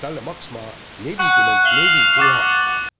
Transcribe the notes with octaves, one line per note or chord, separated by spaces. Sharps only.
F#5 C#6 F#6
F5 F#7 G7
F#5 C#6 D6 A6